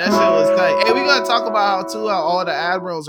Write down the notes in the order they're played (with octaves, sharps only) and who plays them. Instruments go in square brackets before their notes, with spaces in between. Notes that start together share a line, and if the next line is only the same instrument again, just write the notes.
[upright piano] G#3
[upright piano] F#3 [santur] E4 C#5 E5
[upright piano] F#4